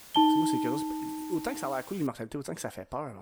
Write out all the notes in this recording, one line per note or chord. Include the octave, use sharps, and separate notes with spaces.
D#4 A5 G7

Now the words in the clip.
Tu sais, moi, c'est quelque chose... Autant que ça a l'air cool, l'immortalité, autant que ça fait peur.